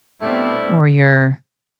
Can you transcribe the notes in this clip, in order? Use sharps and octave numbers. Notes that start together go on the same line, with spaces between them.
B2 G3 A3 C4 D4 E4